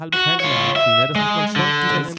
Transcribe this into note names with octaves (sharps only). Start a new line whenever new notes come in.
F#4
F4 C#5
E5
G#3
D3